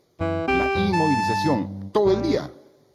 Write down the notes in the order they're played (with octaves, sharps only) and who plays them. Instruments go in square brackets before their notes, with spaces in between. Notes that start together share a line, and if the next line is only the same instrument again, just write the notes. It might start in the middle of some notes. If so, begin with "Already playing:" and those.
[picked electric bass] F#2 [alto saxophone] E3
[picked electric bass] C2 C4 [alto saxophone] G4
[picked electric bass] E2 G#2 F3
[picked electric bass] G2 [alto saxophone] A5
[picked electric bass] A1 [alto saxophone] G3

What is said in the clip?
la inmovilización todo el día,